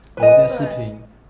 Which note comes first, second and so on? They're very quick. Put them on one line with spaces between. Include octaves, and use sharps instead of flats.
B4 G#5 D#5